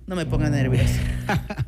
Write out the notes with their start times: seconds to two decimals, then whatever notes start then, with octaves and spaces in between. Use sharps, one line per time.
0.24 B1